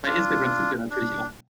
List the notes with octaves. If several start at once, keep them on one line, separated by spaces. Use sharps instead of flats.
D4 F4
D4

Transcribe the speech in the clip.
Bei Instagram sind wir natürlich auch.